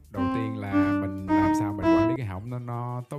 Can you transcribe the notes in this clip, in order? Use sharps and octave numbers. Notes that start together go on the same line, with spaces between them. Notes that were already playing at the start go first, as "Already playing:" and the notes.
C4
D4
D#4
E4